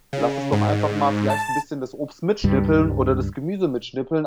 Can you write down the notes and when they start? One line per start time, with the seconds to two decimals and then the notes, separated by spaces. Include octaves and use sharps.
0.13 C#3
0.52 G#2
1.30 A5
2.44 C#2 G2 G3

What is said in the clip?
lass es doch einfach mal vielleicht ein bisschen das Obst mitschnippeln oder das Gemüse mitschnippeln,